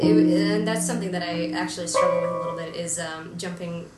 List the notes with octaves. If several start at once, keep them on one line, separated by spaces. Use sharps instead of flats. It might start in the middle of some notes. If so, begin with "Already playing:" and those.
F3 D#4
C5 C#5 D#5 B5 C#6 D6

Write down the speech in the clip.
it, and that's something that I actually struggle with a little bit is um, jumping